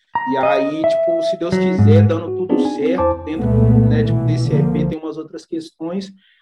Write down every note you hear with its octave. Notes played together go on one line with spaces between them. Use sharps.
A#5
D#5
E5
F#3
G#2
F#4
B3 C4 D4 D#4 F4 G#4
G#5
C4
E2 E4 C5 G#5 A5 D6
C2 A#2 G#3 A3 B3
B2 E3
C2 D3 F3 A#3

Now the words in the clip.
E aí, tipo, se Deus quiser, dando tudo certo, dentro, né, tipo, desse EP tem umas outras questões,